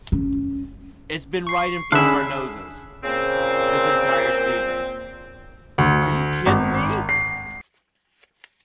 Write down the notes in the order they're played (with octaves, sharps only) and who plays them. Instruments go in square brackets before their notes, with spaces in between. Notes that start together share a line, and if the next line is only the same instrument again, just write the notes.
[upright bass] C#4
[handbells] C#6 C7
[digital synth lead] D3 [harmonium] C#4 G#4 [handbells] C#5 B5 F#6 [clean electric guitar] E5 F5
[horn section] A#2 C4 [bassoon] C#3
[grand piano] D2
G#1
C7